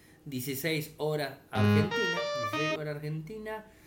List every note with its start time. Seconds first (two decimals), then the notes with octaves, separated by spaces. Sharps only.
1.55 G#2
1.91 A#4
2.17 D5
2.53 D#4